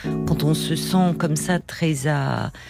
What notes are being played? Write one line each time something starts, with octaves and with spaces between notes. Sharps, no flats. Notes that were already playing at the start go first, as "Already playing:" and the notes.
D#3 A3 C#4 F#4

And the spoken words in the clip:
quand on se sent comme ça très à